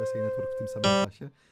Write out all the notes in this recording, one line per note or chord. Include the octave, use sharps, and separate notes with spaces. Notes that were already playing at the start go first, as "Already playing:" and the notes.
Already playing: C5
G3